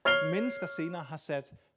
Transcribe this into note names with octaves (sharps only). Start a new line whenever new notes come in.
C#5 F6 C7 F7 G7